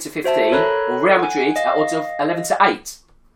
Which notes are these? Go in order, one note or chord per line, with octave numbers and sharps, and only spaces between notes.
F#4 C5 E5 A5
A4 A#4 C#5 A#5 B5 F#6
F#5 G#5
D#5 F5